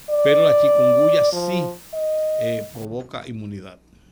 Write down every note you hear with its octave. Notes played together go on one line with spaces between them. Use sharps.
D5
F3
D#5